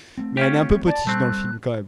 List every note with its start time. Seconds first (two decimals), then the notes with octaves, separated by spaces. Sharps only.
0.18 A3 A#3 C4
0.37 C#4 F4 G4
0.87 D5 A5
1.07 G3 A3 C4 F#6